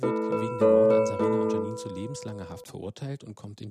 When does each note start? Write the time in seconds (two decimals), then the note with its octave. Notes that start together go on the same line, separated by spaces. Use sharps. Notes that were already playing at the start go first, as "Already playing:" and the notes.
0.03 A3 E4 A4 B4
0.32 B4
0.61 A3 E4 A4 C#5
0.90 B4
1.19 A3 E4 A4 B4